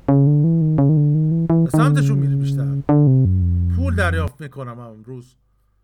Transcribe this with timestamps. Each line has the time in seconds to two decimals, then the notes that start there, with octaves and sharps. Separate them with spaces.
0.09 C#3
0.27 D3
0.44 E3
0.61 D#3
0.78 C#3
0.89 D#3
0.97 D3
1.15 D#3
1.31 E3
1.50 E3
1.74 D#3
1.84 D3
2.01 C#3
2.89 D3
3.07 C3
3.25 F#2
3.42 F2